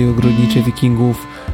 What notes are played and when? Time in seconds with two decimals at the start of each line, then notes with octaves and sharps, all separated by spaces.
0.23 A3